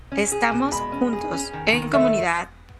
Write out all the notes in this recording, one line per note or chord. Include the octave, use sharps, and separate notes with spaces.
C#4
G#4
B2
G#3 B5
C#4
G#4
C#4
D#3
D#3
A3 E5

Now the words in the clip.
Estamos juntos, en comunidad,